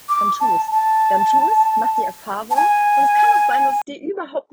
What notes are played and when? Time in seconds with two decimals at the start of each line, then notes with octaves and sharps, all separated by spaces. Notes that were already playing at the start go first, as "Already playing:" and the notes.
0.09 D6
0.40 A5
0.71 A5
2.51 A5
2.56 G#5